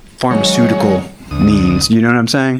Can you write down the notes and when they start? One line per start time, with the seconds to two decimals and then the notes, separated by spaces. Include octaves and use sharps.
0.31 D#3 F#3 G#3 C#5
1.31 D2 D#6